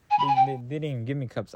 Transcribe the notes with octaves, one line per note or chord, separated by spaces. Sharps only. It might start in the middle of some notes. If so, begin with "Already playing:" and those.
G#5
B5
G#5
G5